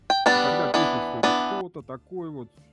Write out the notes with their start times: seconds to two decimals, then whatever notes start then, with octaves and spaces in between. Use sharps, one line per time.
0.10 G5
0.26 G3 B3 D4 A5
0.74 E3 B3 D4
1.23 E3 B3 D4